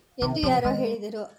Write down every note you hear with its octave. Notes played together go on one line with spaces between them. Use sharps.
C3 D#3
C3 F3
D#3 G#3